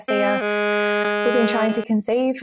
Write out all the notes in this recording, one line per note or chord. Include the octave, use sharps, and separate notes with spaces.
C4
G#3
G#3
G#3